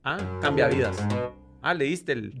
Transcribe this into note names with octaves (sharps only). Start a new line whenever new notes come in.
F#2
F2
F#2
F#2
G#2
B2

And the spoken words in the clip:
Ah, cambia, vidas. Ah, leíste el...